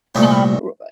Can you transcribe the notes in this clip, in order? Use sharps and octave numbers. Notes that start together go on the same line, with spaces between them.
C2 A#2 A3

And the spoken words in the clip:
um,